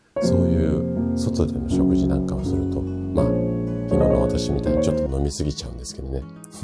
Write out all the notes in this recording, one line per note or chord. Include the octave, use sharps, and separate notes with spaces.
C#5
F2 C3 F3 A#3 C5
F2 C3 F3 A#3
F#1 F#2 C#3 F#3
F#1 F#2 C#3 F#3
A#1 A#2 F3 G#3 C#5
A#1 A#2 F3 G#3 C#5
D#5
C#5
D#2 D#3 A#3 C5
C#5
C5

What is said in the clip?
そういう外での食事なんかをすると、まあ、昨日の私みたいにちょっと飲みすぎちゃうんですけどね。